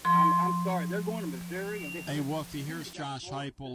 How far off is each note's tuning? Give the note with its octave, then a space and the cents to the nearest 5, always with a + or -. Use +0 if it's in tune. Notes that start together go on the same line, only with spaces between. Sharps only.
F3 +0 C6 +0